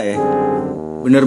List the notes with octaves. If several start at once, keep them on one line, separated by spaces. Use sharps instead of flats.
G#1 F#2 D3 G3 C4 G#4
D#2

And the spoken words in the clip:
ya Bener